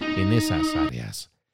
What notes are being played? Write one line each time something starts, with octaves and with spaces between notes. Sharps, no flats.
D#4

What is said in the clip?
en esas áreas.